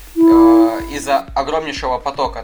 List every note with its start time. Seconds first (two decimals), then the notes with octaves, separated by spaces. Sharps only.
0.16 E4